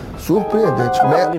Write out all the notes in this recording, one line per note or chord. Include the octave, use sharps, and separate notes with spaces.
E6
G#3 A4 G5 G#5
D#4 G#4
G4 C5
F#5
D#4 G#4 B4 G#5